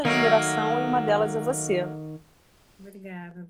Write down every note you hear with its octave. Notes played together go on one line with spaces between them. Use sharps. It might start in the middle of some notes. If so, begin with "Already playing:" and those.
D#3 F#3 A3 A#3 D#4 F#4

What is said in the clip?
admiração e uma delas é você. Obrigada,